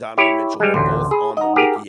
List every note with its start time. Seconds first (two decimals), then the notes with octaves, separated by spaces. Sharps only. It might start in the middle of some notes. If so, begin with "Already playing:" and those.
0.18 E4 G4 C#5
0.60 G3 G#3
0.74 A1 D2 C6
1.11 G#4 B5
1.37 D#4 D#5 F#5 A#5
1.56 G4 G#4 A#4